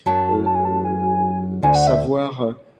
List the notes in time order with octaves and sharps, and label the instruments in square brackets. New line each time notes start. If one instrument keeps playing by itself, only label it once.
[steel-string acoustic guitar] F#2 F#3 [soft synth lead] A5
[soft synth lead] A5
G#5
A5
G#5
[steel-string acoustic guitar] D2 D3 [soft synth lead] G#5
[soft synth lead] F#5
E5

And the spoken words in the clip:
euh, savoir